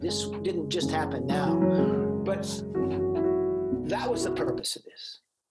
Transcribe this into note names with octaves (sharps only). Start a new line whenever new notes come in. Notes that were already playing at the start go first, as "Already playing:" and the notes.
Already playing: G#1 F#2 C#3
G#3
F#1 F#2 C#3 E3
F#3
E3
F#3
G#1 F#2 C#3 G#3
G#1 F#2 E3 F#4
F#4
E4
F#4
B1 B2
E4
F#4
E4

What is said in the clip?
This didn't just happen now. But that was the purpose of this.